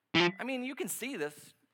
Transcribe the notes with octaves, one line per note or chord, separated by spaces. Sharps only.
E3
F3